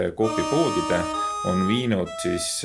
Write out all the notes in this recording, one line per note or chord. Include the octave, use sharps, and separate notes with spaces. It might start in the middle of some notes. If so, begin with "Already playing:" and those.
D#4 D5 D#5
G#4 D#6
E5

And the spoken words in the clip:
Coopi poodide on viinud siis